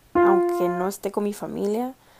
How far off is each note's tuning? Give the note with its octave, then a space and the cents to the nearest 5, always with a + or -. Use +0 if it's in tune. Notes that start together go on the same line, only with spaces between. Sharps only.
F4 +0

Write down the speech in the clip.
aunque no esté con mi familia,